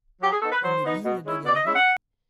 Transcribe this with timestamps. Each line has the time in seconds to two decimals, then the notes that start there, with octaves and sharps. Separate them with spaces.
0.22 F#3 G4
0.32 G#4
0.42 B3 D#4 A4
0.52 B4
0.63 F#3 C5
0.83 B3 D#4
1.04 B2
1.24 G#3 C#4 E4
1.44 B2 D5
1.55 D#5
1.65 G#3 C#4 E4 E5
1.75 F#5